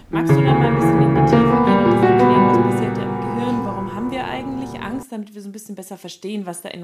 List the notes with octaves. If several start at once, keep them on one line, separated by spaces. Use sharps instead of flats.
E3
C#3
D2
A#3
E3
C#3
D2
A#3
B3
G3
A#2
F#4
B3
G3
A#2